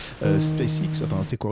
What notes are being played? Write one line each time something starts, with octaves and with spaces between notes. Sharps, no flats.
D#3